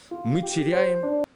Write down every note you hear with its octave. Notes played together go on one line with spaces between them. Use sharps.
F4
G4
C5
D4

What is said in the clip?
мы теряем